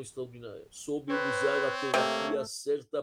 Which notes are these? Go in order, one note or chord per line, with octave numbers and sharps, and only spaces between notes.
C4 B4 C#5
C3 A3 A#3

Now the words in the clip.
extraordinária, soube usar a terapia certa